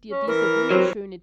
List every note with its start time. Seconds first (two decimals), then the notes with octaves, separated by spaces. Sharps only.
0.11 C#4
0.28 E3 A#4
0.71 F#3 C4